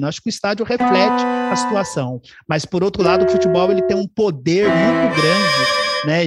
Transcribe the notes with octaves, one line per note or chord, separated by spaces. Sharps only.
B3 B4 C5 F#5 A5 B5 D#6
F#4 E5
E3 C4 E4
C5 D5 D6 G6 G#6 A#6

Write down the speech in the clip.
Né? Acho que o estádio reflete a situação. Mas, por outro lado, o futebol ele tem um poder muito grande né?